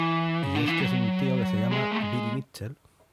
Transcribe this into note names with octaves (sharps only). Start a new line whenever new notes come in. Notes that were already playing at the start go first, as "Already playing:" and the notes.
Already playing: E3
C#3
D3
E3
F#3
G#3
A3
G#3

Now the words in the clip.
Y es que es un tío que se llama Billy Mitchell.